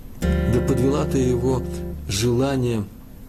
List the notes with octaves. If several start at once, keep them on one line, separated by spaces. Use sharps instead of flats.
D2 F3 G3 G#3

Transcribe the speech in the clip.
да подвела ты его желание,